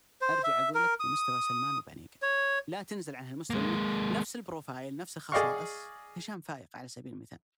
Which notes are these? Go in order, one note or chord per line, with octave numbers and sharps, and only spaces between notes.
C5
E5
A#4
D#6
C#5
G#3 A#3
G#4 D5 D#5 F5 C#6